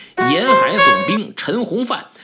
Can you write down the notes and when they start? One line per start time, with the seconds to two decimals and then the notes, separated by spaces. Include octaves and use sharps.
0.18 F#4
0.48 C5
0.78 C#5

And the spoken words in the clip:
沿海总兵陈洪范。